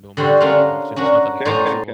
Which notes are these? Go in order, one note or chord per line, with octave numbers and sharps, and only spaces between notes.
D3 G3 F#4 C5
C#4 D4 F4 A#4 F5
C#4 D4 F#4 A#4
A2 C5 D5 G#5 A#5